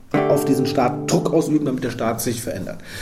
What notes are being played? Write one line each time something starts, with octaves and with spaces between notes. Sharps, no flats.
D3 A3 G4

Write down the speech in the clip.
auf diesen Staat Druck ausüben, damit der Staat sich verändert.